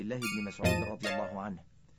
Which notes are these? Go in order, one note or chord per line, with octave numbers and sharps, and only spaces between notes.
D6 F6 C#7 D#7
E2 G#2 F3 D#5 A5 D#7
C#5 D#5 F5 A5